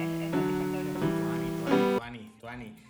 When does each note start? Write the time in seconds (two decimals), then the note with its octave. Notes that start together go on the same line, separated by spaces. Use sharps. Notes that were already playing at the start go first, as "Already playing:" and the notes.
Already playing: E3
0.32 D3 F#3
0.95 F#3
1.01 E3 G3
1.67 C#4
1.71 G3 B3